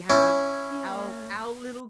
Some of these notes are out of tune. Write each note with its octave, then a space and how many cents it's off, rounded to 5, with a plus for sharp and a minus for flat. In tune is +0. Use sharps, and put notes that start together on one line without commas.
C#4 +0 E4 +10